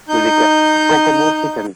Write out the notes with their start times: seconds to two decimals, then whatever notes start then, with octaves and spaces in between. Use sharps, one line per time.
0.09 D#4 G6